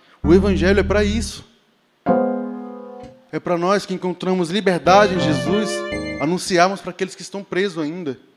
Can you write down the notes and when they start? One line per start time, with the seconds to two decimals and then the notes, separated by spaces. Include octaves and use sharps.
0.24 D#1 G3
2.06 G#3 B3 C5 C#5 F5
4.85 F1 E2 C5
5.15 C3 F3 D5
5.46 G#3 F4
5.92 D#2 G#2 C7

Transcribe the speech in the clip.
O Evangelho é para isso. É para nós que encontramos liberdade em Jesus, anunciarmos para aqueles que estão presos ainda.